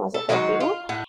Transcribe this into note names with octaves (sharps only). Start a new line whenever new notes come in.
A4
D#3 F#3 G#3 C#4 D#4 F#4
F4
A2 F#5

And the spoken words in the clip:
از اتاق بیرون.